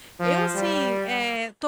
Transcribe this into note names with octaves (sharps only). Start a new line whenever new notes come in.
F3
G3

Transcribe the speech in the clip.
Eu, assim, estou